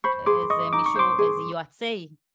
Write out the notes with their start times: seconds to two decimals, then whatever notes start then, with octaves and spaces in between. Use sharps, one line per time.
0.04 C5 B5 C#6
0.26 G#4 C6 D6
0.50 D#5 C#6 D#6
0.73 D#4 D6
0.86 C#6
0.96 C5 C6 D6
1.18 G#4